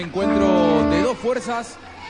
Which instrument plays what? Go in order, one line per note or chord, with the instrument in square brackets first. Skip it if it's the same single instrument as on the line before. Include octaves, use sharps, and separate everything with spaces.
[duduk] A3 [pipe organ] D4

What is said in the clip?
encuentro de dos fuerzas